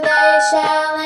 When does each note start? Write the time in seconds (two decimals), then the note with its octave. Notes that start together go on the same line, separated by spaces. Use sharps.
0.06 A6
0.11 F#6
0.17 G#5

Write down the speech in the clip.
they shall